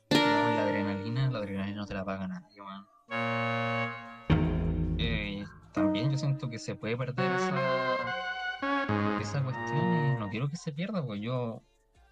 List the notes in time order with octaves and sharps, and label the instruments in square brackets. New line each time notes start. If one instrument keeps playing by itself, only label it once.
[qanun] D4 A#4
[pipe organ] A#2 C#5
[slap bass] G#1 E2 D#3
[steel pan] D#4
[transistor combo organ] F#3
C5
F#5
C#4
G#2
[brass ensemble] A#2 [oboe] A#5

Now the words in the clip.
no, y la adrenalina, la adrenalina no te la paga nadie, man. Eh, también yo siento que se puede perder esa esa cuestión y no quiero que se pierda, pues yo